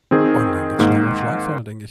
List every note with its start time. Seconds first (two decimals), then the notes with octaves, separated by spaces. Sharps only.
0.11 D#3 C4 G#4
0.79 G#2 D#3 A#3